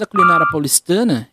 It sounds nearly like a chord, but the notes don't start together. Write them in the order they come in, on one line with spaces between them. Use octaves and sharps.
D#6 D6 F6